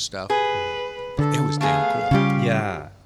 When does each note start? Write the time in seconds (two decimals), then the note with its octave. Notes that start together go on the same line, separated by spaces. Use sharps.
0.30 G#4 B4
1.19 D3 A4
1.61 A3 B3 G#4 F5
2.11 C#3 G3 C#4 F4 G4